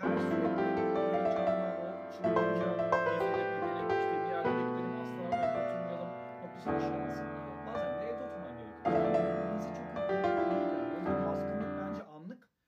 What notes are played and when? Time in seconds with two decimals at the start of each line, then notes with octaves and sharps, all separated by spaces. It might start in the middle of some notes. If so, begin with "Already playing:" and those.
0.03 G2 F3 A3 C4
0.17 C4
0.31 E4
0.45 F4
0.58 G4
0.77 A4
0.96 D5
1.14 F5
1.25 E5
1.36 D5
1.47 E5
2.24 A2 F3 A3 E5
2.36 C5
2.42 D5
2.61 D5
2.79 E5
2.92 C5
3.06 B4
3.20 G4
3.34 G4
3.62 F4
3.79 A4
3.90 G4
4.44 B2 A3 B4
5.32 F5
5.43 E5
5.55 D5
6.65 E2 D3 A3
7.75 D5
8.85 E2 D3 F3 A3 F5
8.95 E5
9.04 D5
9.14 E5
9.96 D5
10.09 G4
10.24 F4
10.37 E4
10.51 D4
11.06 F2 D3 G3
11.60 D4